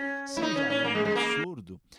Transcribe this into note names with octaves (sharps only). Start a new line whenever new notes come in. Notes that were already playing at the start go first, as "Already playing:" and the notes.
Already playing: C#4
E4
D#4
C#4
C#4
A#3
G#3
G#3
A#3